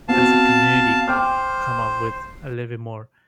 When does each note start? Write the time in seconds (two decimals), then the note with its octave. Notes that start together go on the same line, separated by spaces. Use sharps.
0.09 B3 C4 F#4 F5 A5
1.08 C5 G5 D6 F6